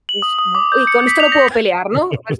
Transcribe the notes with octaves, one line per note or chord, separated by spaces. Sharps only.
F#7
D#6
D#6
D6
G6
C#7
B6
F7
A#6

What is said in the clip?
Es como, uy, con esto no puedo pelear, ¿no?